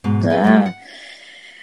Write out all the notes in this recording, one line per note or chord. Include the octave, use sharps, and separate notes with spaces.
G#2 B2
B3 E4 G#4 B4
G3 A3 B3 F4 G4
F#5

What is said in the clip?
Né?